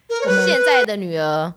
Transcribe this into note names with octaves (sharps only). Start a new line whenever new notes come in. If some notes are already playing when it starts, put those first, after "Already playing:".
A#4
C#5
B4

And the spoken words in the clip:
我们现在的女儿。